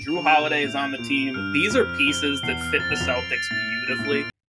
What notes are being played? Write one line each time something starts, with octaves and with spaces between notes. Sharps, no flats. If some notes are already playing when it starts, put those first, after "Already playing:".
Already playing: D7
F7
D3
G6
C3
F7
A2 F7
G6
A#2 D7
D7
G2 F6
F6
F2 F6
F6
F2 G7
G7
E2 C7
F6
F2 A6
E2
F2 F7
D7
A6
A2 A6
A6
A#2 A6
A2
D7
A#2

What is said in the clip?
Jrue Holiday is on the team. These are pieces that fit the Celtics beautifully.